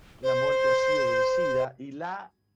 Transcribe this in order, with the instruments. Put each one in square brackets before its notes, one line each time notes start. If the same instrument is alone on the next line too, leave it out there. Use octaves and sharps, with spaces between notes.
[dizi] C5